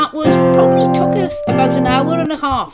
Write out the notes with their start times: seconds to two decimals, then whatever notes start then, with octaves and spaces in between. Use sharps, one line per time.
0.24 C3 F3 C4 F4 C5
0.86 D5
1.17 D5
1.47 C3 F3 A#3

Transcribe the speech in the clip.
that was probably took us about an hour and a half.